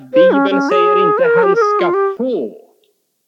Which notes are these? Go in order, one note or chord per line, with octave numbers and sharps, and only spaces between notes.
C5
C#4
C#4
G#4
C5
A#4
G4
A#4
G#4
F4
G4